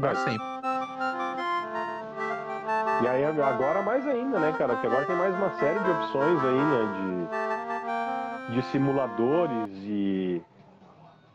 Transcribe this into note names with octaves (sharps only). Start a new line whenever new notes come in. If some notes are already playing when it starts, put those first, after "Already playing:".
Already playing: G4
C4 F6
E6
C4 D6
C4 E6
D6
C4
F6
F4
D6
F4 C6
A3
A#5
A3
G4
E5
F5
A3
G5
A3
A5
G4 A5
A5
A3
G5
A3
F5
F4 E5
A#3
A#3
C4 A#4
A#4
C4
A#4
C5
G4
D5
F4 E5
A3 F5
A3 E5
A#4
E4 C5
A3
A#4
G4
A4
E4 A#4
A3
A3
G4 A5
A5
A#3
A5
A#3
G5
C4
C4
F4
F4
A#3
A#3